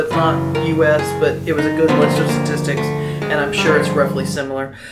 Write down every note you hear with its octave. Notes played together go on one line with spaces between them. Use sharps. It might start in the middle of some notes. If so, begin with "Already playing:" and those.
F#2 C#3 E3 B4
A#4
G#4
D#4
D2 D3 F3 B3
A#3
A3
A#3
A3
G#3
G3
G2 D3 F3 G#3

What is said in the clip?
it's not U.S., but it was a good list of statistics, and I'm sure it's roughly similar.